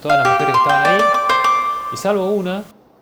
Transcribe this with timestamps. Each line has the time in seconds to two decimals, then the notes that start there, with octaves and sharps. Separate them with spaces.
0.09 F5
0.25 G4
0.39 G4
0.54 C6
0.69 G5
0.85 D5
0.99 D5
1.14 D6
1.29 C5
1.44 D6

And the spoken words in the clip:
todas las mujeres que estaban ahí y salvo una